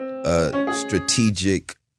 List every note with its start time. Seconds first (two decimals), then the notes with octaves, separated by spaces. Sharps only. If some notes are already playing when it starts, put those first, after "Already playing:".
Already playing: C4
0.53 C#4
0.67 G#4